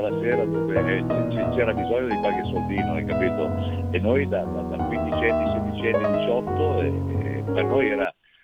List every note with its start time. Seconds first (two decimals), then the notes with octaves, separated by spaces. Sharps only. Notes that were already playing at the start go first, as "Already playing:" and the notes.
Already playing: G#2
0.08 E3 A#4
0.32 G#4
0.43 E3
0.54 A#4
0.76 B1 C#5
1.10 A#2 D#5
1.37 E5
1.43 E2 D#5
1.76 E2 F#5
2.11 G#3 G#5
2.23 G#5
2.33 F#5
2.44 E1
2.56 G#5
2.77 G#2 F#5
3.11 B3 E5
3.45 F#1
3.78 F#1
4.13 F#3
4.45 E2
4.79 D#2 F#5
4.95 E5
5.12 D#2 D#5
5.29 E5
5.46 G#2
5.80 G#3
5.94 C#5
6.04 D#5
6.14 D#3 E5
6.47 F#1 F#4
6.81 C#3
7.14 G#1
7.47 C#4 A#4
7.55 G#4
7.63 F#4
7.70 G#4
7.82 C#4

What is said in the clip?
la sera dove eh, c- c'era bisogno di qualche soldino, hai capito? E noi da, da, da 15 anni, 16 anni, 18, eh, per noi era